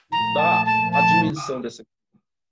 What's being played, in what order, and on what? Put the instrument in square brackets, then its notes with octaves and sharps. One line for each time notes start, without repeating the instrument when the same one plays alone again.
[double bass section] A#2 F3 A3 [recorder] A#5
[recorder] A5
A5
A5